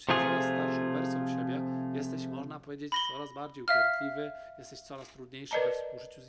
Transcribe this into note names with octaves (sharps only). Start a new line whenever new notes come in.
C3 F3 A3 F4 G#4
B5 A#6 G7
E5 F5 F6
A#4 B4 D5 D#5 A5 A#5